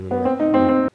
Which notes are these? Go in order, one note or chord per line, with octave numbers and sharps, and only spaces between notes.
B3
C4
D#4
C4
C4